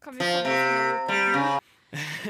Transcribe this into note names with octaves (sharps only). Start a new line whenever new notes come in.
F3
C3
G3
C#3